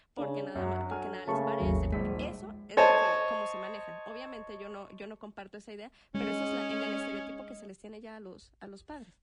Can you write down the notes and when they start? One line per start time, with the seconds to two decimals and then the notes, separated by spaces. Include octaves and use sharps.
0.19 C#3 D4
0.55 F#2 F#3
0.91 A4 G#5 F6
1.28 C#3 A3 A#3 A5 C#6
1.60 G#1 D#2 F#3
1.92 D#1 A#1 G#2 G#3 B6
2.77 C5 C#5 D#5 A5
6.15 G#3 C#4